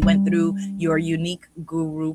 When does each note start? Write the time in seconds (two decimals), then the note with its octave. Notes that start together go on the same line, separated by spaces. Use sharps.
0.02 G3 C#4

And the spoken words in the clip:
went through your unique guru